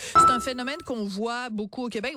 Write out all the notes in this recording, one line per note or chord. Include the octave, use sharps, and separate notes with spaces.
E6